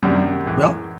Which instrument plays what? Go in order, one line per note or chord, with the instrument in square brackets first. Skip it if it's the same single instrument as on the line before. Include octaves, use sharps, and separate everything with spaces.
[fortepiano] F#2 [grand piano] C3 D#3 G3 A#3 D4
[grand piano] A2 E3 G#3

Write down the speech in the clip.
Ja,